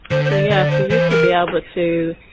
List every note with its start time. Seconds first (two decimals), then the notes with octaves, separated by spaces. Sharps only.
0.10 D3 C5
0.25 C5
0.31 D5
0.50 D3 D5
0.71 C5
0.90 E3 C5
1.10 A#4